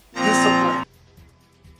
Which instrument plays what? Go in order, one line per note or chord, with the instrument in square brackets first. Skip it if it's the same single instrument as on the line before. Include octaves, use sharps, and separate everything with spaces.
[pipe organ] A#2 F3 [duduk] C4 [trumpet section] A#5